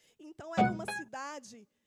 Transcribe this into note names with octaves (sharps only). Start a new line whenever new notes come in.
C#2 B2 F#3 F#5
G#5